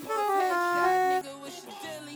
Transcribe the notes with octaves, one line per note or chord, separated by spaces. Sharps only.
A4
G#4
G4
F#4
F4
F#4